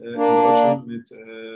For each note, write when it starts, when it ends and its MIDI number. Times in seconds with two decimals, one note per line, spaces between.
0.16 0.72 58
0.16 0.72 62